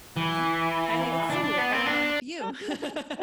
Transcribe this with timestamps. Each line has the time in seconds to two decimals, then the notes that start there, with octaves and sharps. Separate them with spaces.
0.17 E3
1.30 D4
1.44 D4
1.58 B3
1.72 C4
1.86 D4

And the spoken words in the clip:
Uh, yeah. Kylie, How what's are you? Oh. going on with you?